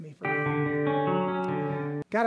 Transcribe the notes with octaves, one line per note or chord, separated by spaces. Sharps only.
D3 G4
D3
D3
C#4
F#3
C#4
D3
D3